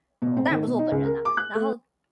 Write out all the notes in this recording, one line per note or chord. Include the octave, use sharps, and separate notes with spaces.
B2
C4
D#3
B2
D#4
C#2
A#4
D6
F#6
A3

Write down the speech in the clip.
哦、当然不是我本人啊，然后